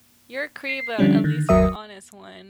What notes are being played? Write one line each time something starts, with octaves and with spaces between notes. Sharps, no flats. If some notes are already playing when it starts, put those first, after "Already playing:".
C7
D3 F3 G3 C#4 D4
D3 D#3
G1 D#2 F#3 A#4 E5 D#6